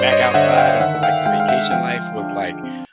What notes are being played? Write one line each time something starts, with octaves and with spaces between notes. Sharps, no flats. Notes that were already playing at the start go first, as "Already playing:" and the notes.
Already playing: G2 C5 D5
C#5 D#5
D3 E5 F#5
F5 G5
G5
D#3 E5 F#5
F5 G5
G#3 F5 G5
F5
E5 F#5
F3 F5 G5
D4
C4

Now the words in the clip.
back outside into like the vacation life was like